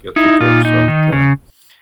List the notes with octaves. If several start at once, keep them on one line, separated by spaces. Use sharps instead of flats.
D#4 E4
A#2 F4
D#4
D#3
C#3